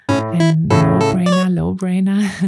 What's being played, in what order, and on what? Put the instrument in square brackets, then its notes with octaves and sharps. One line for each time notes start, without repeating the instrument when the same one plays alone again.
[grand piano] A2 [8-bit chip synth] C#4
[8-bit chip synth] E4
[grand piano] A2 C#3 [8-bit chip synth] A4
[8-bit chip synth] A4
D5
C#5